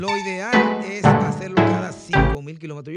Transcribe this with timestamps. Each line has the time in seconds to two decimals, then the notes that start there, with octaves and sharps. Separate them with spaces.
0.08 A5 C#7
0.53 F#3 G#3 A3 B4
1.04 G2 A#2 D3 F#3 G#3 A3
1.57 A2 D3 F#3 G#3 E4
2.13 A1 C#3 G4